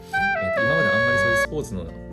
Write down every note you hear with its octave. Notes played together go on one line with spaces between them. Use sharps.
G5
E5
C#5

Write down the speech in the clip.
えーと今まであんまりそういうスポーツの